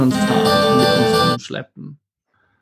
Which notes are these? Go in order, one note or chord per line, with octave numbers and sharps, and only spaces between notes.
G#3 C4
A3
D4 G4 B4 D5
A3
D4 G4 B4 D5
A3
D4 G4 B4 D5